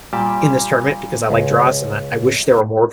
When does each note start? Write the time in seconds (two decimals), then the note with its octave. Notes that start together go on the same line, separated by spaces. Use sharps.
0.13 A#2 G3 G4 A5
1.30 C#2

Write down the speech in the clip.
in this tournament because I like draws and I, I wish there were more of